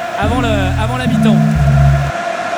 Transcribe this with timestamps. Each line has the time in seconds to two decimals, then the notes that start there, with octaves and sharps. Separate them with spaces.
0.22 E1 C#4
1.06 D#3 A3
1.55 C#2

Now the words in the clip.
avant, le, avant la mi-temps.